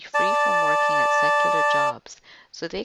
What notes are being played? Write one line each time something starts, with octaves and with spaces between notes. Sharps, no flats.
D5 A5